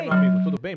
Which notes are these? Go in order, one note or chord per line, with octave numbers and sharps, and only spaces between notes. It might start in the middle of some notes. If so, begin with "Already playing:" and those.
F#3